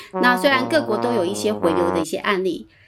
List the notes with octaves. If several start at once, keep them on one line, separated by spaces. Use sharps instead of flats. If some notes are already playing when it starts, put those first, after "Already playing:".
F#3
A#2
A#2
G#2
F#2